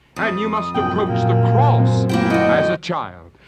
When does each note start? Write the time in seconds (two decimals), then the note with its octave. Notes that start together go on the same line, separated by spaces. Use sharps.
0.16 F2 D#6
0.74 A#1 F#2 G5 F#7
1.09 A#2 A#3
1.78 F#2 C4
2.09 A#3 E4 G5 G6
2.30 D3 F#4 D#5